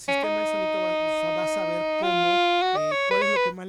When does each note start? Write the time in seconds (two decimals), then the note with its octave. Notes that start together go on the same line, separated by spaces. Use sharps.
0.08 C#4
0.23 D#4
2.03 F4
2.62 F#4
2.77 D#5
2.91 C#5
3.11 B4
3.22 C#5
3.36 B4